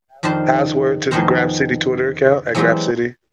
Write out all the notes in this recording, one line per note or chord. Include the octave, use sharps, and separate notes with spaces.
F2 D#3 D4 C5 A5
F2 D#3 B3 C#4 C5 A#5
E3 F#3 G#3 C4 G4 G#4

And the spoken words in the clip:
password to the Grab City Twitter account at Grab City.